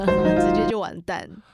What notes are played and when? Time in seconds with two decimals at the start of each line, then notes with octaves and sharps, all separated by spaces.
0.07 G#1 G#2 F#3 C5
0.25 D#4
0.36 F4